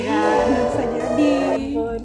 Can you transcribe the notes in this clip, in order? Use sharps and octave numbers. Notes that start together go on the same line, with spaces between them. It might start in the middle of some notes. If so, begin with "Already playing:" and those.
Already playing: B4
D3 B4
D3
C#3
D3
D#3
D#3
E3 D#5
F3
F#3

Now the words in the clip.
kan. Iya, bisa jadi. Ampun